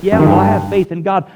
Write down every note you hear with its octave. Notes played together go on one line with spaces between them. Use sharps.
F#2
D#3
G2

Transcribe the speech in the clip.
Yeah, well, I have faith in God.